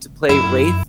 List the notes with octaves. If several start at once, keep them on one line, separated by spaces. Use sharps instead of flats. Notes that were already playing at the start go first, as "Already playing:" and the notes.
F#2 E4